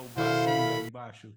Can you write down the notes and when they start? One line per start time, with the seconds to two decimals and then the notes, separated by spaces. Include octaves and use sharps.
0.17 B2 D#3 E4 A4 C5 F5
0.47 B5